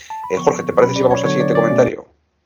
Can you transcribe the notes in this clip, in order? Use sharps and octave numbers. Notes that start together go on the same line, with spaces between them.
A5
B5
D3 F3 B3 C#6
B2 F#3 C#4 B5
D5
C#5
D3 F#3 B3 D4 C#5
D5
D5
B2 A3 C#4